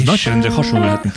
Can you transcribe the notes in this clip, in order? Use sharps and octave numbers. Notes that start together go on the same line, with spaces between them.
A#3
F4
D#4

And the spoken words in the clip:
És- nagyságrendileg hasonló lehet, mint